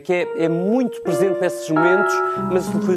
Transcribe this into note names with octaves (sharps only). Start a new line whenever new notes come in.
A#4
F4 D5
F#4 E5 G#5 A#5 E6 F6
C2 G3
B2 G3 G#3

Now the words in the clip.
que é, é, muito presente nesses momentos, mas o Rui